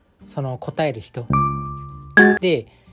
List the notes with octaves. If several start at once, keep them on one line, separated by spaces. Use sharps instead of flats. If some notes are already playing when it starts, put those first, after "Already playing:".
C#2 D6
G#3 F#4 G#6 A6